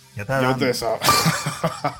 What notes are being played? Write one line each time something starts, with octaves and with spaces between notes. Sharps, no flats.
D6